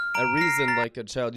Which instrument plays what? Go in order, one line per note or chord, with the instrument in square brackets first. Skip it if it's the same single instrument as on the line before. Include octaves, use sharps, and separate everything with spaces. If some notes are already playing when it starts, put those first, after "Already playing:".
Already playing: [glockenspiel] F6
A#5 D7
A#6
F6 C7
A#5 A6